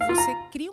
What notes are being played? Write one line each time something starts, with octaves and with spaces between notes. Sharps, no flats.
F5
F4
A#5